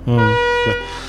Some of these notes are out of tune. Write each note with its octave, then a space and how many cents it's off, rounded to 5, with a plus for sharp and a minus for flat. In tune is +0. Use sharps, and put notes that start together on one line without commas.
B4 -40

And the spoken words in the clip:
嗯